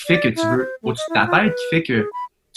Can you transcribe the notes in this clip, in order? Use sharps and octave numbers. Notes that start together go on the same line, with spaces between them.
D5
E4
C5
A3
D#5
E4
F4
B4
G#4
B5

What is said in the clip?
fait que tu veux, au-dessus de ta tête, qui fait que